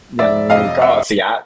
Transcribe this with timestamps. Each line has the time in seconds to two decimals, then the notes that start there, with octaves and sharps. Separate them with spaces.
0.19 F1 D5 E5
0.50 F2 C3 D#5 F5
0.81 E5 F#5